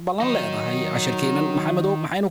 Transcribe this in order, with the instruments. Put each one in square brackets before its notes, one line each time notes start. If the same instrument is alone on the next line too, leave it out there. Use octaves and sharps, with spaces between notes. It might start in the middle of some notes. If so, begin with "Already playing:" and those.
[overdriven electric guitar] D#3 D#4 [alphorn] F#3